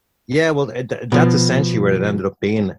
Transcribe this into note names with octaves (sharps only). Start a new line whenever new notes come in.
B2 F3